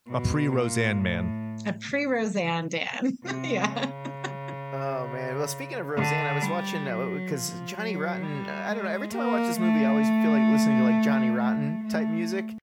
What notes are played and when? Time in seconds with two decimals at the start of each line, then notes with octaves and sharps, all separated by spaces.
0.08 B2
0.53 A#2
0.99 A2
3.25 C3
3.70 C#3
5.96 D3
6.41 G3
6.87 F#3
7.32 F3
7.78 F#3
8.23 G3
8.68 G#3
9.13 A#3
9.58 A3
11.39 A3
11.84 A3